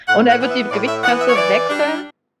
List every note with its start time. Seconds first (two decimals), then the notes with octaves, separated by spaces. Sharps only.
0.07 A2 F#5
0.28 F#5
0.38 E3 B3
0.50 E5
0.70 A2 D5
0.87 E5
1.03 E3 B3 F#5
1.20 E5
1.28 C#5
1.35 E3 D5
1.67 G3 D4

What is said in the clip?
Und er wird die Gewichtskasse wechseln.